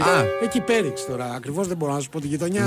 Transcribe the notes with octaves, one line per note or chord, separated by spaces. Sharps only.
G4 C#5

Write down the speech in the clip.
Α. Εκεί πέριξ τώρα. Ακριβώς δεν μπορώ να σου πω τη γειτονιά.